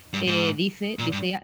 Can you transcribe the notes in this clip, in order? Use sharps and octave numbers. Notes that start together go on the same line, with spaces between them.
G2
G#2
A#2
G2